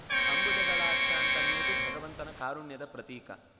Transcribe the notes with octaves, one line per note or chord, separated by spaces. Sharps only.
A#3 C4 C5 C#5 G5 C#6